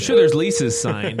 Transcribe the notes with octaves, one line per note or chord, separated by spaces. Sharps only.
A#4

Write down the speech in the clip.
sure there's leases signed.